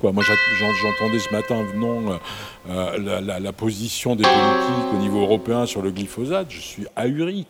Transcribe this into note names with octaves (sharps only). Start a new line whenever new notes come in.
C5 F#6 B6
F#3 C4 G4 C5 C#5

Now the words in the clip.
Moi, j'entendais ce matin venant la, la, position des politiques au niveau européen sur le glyphosate. Je suis ahuri.